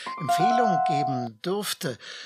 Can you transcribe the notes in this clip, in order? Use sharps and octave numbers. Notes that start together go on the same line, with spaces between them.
C6
D6
F5
F#5
E5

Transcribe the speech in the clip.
Empfehlung geben dürfte,